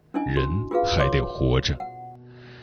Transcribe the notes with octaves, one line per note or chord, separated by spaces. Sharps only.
C#4 D4 E4 D#5 G#5
F#4
F4 F#4 G#4 B4 F5
C#5 C6 D6
F#5